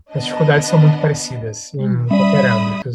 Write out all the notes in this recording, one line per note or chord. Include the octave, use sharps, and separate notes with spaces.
B3 D4 D#5
G3 D5 E5 B5 D#6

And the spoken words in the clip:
as dificuldades são muito parecidas em hum. qualquer âmbito.